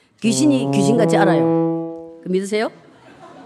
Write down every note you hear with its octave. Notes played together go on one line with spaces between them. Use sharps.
C3
C#3
E3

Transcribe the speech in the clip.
귀신이 귀신같이 알아요. 그 믿으세요?